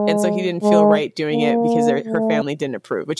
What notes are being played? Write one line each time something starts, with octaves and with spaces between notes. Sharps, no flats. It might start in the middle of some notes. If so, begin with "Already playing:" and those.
Already playing: G#3
G#3
A#3
A3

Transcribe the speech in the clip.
And so he didn't feel right doing it because their- her family didn't approve, which